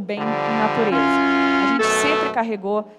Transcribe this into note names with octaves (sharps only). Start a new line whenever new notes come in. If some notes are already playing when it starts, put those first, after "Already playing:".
D3 F3 G3
F#2 C#4 F4
F#2 B2 A3 A4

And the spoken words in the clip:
bem em natureza. A gente sempre carregou,